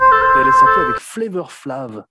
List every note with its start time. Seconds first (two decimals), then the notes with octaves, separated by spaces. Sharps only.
0.01 C5
0.12 A4
0.22 C5
0.44 C5
0.66 A4